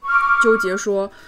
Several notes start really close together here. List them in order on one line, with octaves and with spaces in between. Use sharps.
C#6 F6 D6